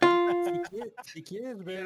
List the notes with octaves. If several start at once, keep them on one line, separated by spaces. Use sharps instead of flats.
F4